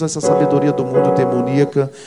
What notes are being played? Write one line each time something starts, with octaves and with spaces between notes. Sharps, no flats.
F#3 A#3 C#4 G#4 B4
F#3 A#3 C#4 G#4 B4